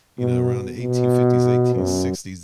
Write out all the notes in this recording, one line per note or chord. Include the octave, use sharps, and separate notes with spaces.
B2
B2
F#2